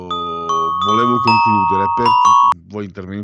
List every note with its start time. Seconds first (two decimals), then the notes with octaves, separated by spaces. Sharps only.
0.11 D#6
0.49 C#6
0.82 D#6
0.88 C#6
1.27 A#5
2.06 B5
2.25 C#6